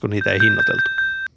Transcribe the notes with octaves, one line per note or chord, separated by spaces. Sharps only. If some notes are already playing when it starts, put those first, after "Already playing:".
G6
G6
G6
G6
G6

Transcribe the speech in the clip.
kun niitä ei hinnoiteltu,